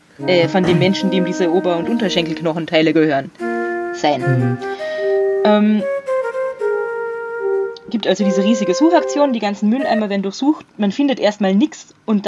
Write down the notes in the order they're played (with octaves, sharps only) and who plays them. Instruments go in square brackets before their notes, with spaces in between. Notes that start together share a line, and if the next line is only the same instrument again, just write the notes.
[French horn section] C#3 [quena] D#4
[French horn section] C4
A#3
[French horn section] A#3 [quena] F4
[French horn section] C4 [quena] F4
[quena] G4
G4
D#5
[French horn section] G4
[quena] C#5
C5
A#4
C5
[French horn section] G#4 [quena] A#4
[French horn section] G4
[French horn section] G4 [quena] C5
[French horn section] G4
[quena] D#5